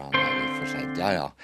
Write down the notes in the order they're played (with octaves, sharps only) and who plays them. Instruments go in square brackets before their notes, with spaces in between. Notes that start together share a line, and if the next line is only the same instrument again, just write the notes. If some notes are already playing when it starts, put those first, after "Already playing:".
[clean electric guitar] D3 C4 C5 F5 C6